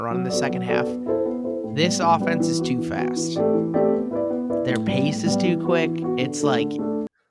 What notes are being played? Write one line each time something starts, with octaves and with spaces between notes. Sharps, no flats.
F#3
B3 F#4 A4 D5
F#3
B3 F#4 A4 D5
B3
E4 A4 C5
B3
E4 A4 C5
A2
G3 B3
A2
G3 B3
E3
B3 F#4
E3
B3 F#4
E3
A3 C4 G4 D5
E3
A3 C4 G4 D5
B3
E4 B4 D5
B3
E4 B4 D5
A2
G3 B3
A2
G3 B3
E3
B3 F#4
E3
B3 F#4
D3
A3 D4 A4
D3
A3 D4 A4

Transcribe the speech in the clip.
run in the second half, this offense is too fast. Their pace is too quick. It's like